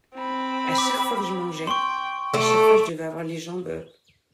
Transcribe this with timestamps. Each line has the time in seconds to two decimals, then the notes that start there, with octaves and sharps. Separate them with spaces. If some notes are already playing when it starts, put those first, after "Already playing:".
0.15 C4 B5
0.78 D6
1.67 G5 C6 C#6
2.34 A3 A4 D6